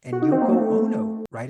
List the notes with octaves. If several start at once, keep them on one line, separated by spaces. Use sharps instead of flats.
F#4
D#4
C4
A#3
A3